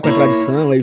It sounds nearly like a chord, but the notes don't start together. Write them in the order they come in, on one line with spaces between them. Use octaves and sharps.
A#3 E4 C#5